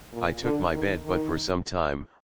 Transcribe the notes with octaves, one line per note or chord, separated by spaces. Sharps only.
A#2
D3
D#3
D#3